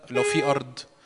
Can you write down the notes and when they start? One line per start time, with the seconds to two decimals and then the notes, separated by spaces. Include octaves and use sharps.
0.15 G#4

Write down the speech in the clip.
لو في أرض